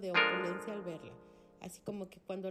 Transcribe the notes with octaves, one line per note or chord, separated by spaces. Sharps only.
F3 G#3 D4 F4 A4 A#4